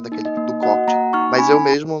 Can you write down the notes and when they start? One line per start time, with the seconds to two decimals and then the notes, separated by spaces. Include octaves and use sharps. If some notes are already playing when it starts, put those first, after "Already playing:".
Already playing: A#3
0.12 D#4
0.25 D#5
0.37 A#3
0.63 F#4 D#5 F#5
0.88 A#3 F#5 A#5
1.13 D#4 C#6 F6
1.38 C#4 G#5 B5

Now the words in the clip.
daquele do corte. Mas eu mesmo